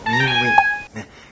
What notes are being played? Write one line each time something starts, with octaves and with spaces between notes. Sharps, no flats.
A5
A#5
G5
G#5